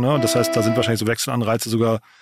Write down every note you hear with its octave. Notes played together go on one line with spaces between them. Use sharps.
C4 E4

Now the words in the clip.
Ne? Das heißt, da sind wahrscheinlich so Wechselanreize sogar